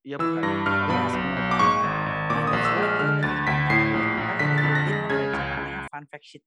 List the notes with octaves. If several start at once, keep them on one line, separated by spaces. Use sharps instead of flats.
E3 E6
G2 A#6
G2 F6
B2 B5
B1
B1
D6
G#2 C#6
G#1
G#1
A#2 D6
D#6
A#1
E6
G#3
F6
D3 F6
D2 A6
D2 B6
A2 C7
A#1
A#1
D3 B6
A6
F2
A#6
G#3
A#6
C#3 G#6
C#2
C#2